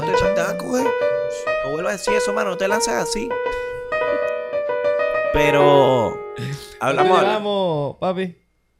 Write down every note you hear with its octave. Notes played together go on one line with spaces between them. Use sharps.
A#4
B4
D5
A#4
B4
D5
D#5
B4
A#4
B4
B4
D#5
B4
D5
D#5
D5
B4
D5
D#5
D#5
D5
A#4
G#4
F#4
G#4
F#4